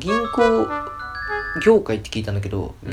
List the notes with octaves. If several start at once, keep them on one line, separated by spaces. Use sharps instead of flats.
C#5 D6
E6
B4
D4
F#6
G#6
A6
G#4 G#6
A6
G#6
A6